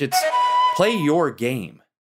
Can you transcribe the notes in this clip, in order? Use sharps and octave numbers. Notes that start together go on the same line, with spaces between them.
F#5
D#5
B5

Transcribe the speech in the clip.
It's play your game,